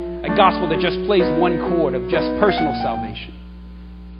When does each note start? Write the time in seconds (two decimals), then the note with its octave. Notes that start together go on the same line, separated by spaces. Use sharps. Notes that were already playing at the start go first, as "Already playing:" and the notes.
Already playing: F3 E5
0.28 A3 D4
0.74 F#3
1.20 B3 D#4
1.66 F#3
2.12 B3 D#4
2.49 F5
2.58 A#2 F#5
2.80 G5
2.94 G5